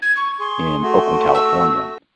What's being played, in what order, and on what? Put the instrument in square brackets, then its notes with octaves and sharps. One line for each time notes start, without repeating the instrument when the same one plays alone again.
[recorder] G#6
C#6
[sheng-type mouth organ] G#4 [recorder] C6
[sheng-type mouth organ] A3 F#4
[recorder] E6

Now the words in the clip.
in Oakland, California,